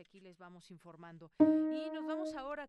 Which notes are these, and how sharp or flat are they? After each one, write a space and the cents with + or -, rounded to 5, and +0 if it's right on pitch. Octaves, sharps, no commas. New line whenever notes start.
D#4 +5